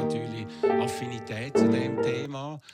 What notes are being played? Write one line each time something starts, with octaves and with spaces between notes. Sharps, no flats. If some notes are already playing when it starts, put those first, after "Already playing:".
Already playing: D#3 A#3 G4
A4
G4
A2 G3 A#3 A4
A#4